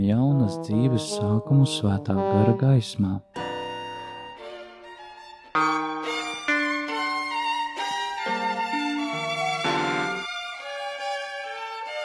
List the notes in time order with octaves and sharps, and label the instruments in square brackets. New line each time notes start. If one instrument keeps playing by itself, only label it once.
[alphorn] E3
D#3
G#3
D#3
D3
G3
[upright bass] D1 A2 [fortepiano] F2 D3 D4 [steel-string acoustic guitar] B4 [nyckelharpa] A#5
[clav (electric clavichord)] D#3
D4
[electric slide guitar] G3 G#3 C5 [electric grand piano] A#3
[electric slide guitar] D4
D#3 F3
[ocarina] F#5
[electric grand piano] E2 D3 F4 [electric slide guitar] F#3 C4 G4 [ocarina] A5